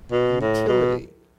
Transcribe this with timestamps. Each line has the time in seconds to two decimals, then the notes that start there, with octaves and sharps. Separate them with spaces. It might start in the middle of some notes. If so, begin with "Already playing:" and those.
0.12 B2
0.41 A2
0.68 B2